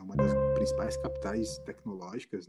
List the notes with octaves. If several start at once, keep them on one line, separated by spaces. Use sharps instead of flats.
C#2 C5